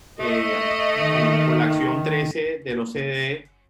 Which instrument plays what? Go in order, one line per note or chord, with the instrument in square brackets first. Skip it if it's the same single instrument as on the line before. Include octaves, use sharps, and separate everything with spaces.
[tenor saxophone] A3 [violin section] D#5
[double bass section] D#3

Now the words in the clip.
Eh, con, con, la acción 13 de los CDE